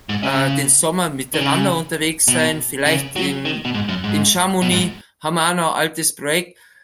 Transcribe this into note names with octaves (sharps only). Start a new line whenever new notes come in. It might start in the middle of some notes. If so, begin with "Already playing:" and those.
G#2
C#3
D#3
C#3
B2
C#3
F#3
D#3
B2
G#2
F#2
G#2
B2
G#2